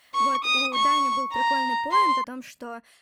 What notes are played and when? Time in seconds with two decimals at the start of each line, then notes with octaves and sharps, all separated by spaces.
0.15 C#6
0.45 D#6
0.74 C#6
1.33 A#5
1.92 C6